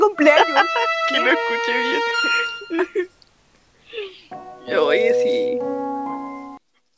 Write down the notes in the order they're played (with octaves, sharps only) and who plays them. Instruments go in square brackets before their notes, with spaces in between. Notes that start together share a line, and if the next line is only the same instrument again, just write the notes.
[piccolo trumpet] E5
A#4
F6
[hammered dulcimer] F#4
B2
C#4
C6